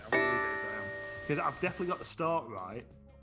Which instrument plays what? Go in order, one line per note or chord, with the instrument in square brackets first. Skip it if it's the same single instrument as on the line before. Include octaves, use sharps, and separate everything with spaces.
[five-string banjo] D4 E4 [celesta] G4 C#7 [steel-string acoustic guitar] D5 [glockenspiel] A#6